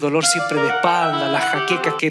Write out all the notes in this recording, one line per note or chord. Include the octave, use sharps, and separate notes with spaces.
F5
D5
A#4
F#5
G5
E5
E4
F#5
G4
C4
A4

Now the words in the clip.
dolor siempre de espalda, las jaquecas que